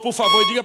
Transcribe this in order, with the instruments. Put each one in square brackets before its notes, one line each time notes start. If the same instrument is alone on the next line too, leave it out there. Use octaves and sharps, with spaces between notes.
[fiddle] C#6